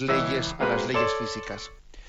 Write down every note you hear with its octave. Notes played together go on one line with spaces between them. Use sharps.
C#2 E3 C#5 E5 E6
G#3 A#3 C4 F#4 B4
A4 C#5 D5 C6 E7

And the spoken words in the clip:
leyes, a las leyes físicas.